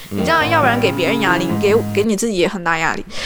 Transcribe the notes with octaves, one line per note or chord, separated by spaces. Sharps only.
D#3
A1
G3
C#3
C#3
E3
G#2
G#2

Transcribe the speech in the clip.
你这样要不然给别人压力，你给给你自己也很大压力。